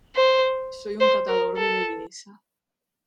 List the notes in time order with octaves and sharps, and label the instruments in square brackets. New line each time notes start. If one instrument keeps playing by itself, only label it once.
[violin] C5
C5
A#4
A4